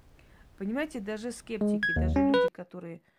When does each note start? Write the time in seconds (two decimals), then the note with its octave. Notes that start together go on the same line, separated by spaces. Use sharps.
1.61 G#3
1.83 G#6
1.96 D#2
2.16 C#4
2.34 B4